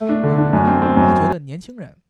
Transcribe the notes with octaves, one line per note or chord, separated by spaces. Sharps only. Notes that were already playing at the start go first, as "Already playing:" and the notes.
Already playing: A3
D4
D3
D4
F#2
C4
C4
F#2